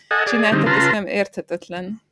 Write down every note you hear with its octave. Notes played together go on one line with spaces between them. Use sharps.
A4 D#5 F#5 G#5
G#4 D5
D3 G3 C4 D#4
C#3 F4 B4 A5 A#5 C6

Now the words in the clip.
csináltak, ez nem érthetetlen.